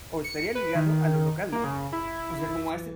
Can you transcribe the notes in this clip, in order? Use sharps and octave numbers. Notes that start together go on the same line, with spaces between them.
C#7
B4
D#3
A#3
C#3
E4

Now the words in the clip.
O estaría ligado a lo local, ¿no? O sea, como a este Mm.